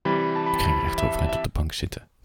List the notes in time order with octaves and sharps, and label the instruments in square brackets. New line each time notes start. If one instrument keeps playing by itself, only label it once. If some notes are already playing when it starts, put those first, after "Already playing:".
[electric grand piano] C3 E3 G3 B5
A5
B5
A5
B5
E5
E5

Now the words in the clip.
Ik ging recht overeind op de bank zitten.